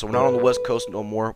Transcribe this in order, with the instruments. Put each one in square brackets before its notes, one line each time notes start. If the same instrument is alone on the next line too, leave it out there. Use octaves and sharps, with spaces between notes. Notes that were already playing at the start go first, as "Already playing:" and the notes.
[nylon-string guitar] B4